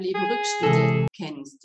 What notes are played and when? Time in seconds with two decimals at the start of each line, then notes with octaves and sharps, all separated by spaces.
0.15 G#4
0.63 C3 E3 G#3 A4 A#6